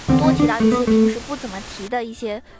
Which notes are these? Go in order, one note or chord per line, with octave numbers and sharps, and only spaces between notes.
E2 D3 C4
C4
D4
A3
B3
A3